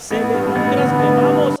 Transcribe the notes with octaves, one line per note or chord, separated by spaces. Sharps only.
A1 B3
G2
B3
A1
D3 B3
A1
G2